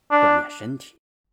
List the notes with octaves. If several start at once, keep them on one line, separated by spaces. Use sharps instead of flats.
D4